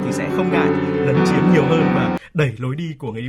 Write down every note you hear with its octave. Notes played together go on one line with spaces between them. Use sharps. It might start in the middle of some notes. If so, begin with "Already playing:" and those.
Already playing: F#2 D3 G3 C4
D4
F#4
F#2 D3 G3 A4
A4
A4
E2 B2 F#3 F#4
D4
C4
B3
E2 B2 F#3 C4
C4